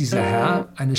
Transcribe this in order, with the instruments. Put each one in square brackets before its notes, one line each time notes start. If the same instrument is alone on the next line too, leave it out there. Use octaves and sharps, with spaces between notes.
[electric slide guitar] G3
F4
A#4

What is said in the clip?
dieser Herr eine